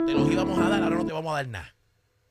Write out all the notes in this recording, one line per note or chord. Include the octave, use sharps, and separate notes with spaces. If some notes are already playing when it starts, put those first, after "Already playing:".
Already playing: E4
D2 D3 C4 A4
G2 D3 A3 E4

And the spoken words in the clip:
Te los íbamos a dar, ahora no te vamos a dar nada.